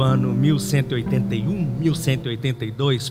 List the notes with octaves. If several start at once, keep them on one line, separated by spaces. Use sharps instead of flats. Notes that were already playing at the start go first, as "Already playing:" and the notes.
Already playing: D3
G3 D4
G4
G4
A2 G3
A2
E3
A2